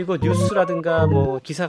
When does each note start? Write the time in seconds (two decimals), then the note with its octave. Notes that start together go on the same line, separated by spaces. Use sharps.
0.22 G#2 F3 A#4
0.31 C5
0.41 C#5
0.50 D#5
0.55 C5
0.60 C#5
0.88 C5
0.98 G2 D#3 A#4
1.11 G#4
1.25 G4